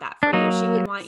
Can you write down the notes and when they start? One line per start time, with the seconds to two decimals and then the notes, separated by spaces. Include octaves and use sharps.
0.23 D4
0.33 F#3 A#3 D#4